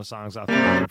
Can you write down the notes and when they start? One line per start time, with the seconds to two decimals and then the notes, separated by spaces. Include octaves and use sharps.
0.48 C3 G3 A#3
0.65 F#2